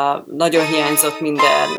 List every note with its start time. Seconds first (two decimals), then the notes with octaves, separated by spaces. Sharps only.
0.54 D#4 A4 D#6
1.38 A4 B5 C6 D#6 A6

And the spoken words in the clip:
nagyon hiányzott minden.